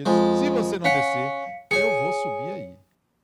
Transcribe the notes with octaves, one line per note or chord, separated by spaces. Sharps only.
F2 G#3
C#4 F5 F#5 B6 C#7
G#4 C#5 G#5 C#7